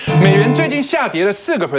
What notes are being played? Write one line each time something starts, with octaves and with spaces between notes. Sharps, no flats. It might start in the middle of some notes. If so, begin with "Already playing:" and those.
D3 D#3 F#3 D4 E4 F4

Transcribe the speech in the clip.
美元最近下跌了四个。